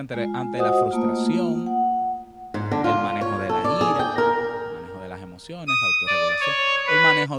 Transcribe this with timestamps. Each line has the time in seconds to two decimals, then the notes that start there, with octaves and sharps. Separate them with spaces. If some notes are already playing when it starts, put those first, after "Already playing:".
0.14 G#3 F4
0.56 F#4 C5 D#5 F#5 D#6
0.91 A3 A#3 F4
1.66 F#5
2.54 G#2
2.71 D3
2.84 F4
3.21 C#5
3.49 A4
3.64 D5
3.81 G#4
3.99 G5
4.18 A#4
5.68 D#6
6.07 D5
6.41 C#5
6.87 B4